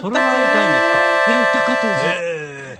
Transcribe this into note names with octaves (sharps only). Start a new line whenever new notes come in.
C5 D5 E5 A5